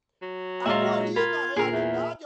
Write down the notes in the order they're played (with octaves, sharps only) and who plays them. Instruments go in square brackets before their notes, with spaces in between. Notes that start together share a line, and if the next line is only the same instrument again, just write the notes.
[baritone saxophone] F#3
[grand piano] A#2 G#3 F#7 [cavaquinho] F4 A#4 E5 [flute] D#5
[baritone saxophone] F4 [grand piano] A#4 [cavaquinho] B5 [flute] G#6
[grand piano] A#2 [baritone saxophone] D3 [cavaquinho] G#4 A#4
[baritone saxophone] E2 [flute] E5